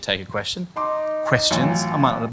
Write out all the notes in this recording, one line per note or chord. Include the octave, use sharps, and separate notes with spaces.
D#4 C6 D6
A1 F#3 F4 G#5